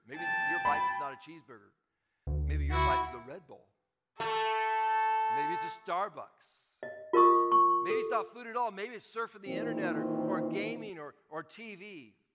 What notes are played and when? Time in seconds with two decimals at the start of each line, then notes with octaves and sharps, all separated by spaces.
0.17 G5 A5
0.65 B5
2.27 D2
2.70 E4 F#4
4.20 A3 A4
6.83 D#5
7.13 F4 A#4 D#5 C#6 D#6
7.52 C#6
7.90 A4
9.48 A#2 D#3 E3 C4